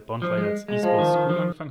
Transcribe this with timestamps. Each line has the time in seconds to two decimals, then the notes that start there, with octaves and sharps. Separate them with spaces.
0.22 F3
0.37 G#3
0.68 G#3
0.83 F3 G#3
0.99 D#3
1.14 D#3
1.29 F3